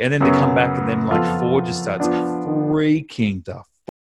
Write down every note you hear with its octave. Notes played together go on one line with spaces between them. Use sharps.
F#2 C#3 F#3 B3
F2 F3 B3 F4 A4
F3 B3 D4